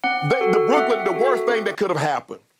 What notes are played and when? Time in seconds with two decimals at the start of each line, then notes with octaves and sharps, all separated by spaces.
0.04 C4 F#5
0.41 F#4 A4
0.73 F#5
0.76 C4 E5
1.14 F#4 A4
1.49 C4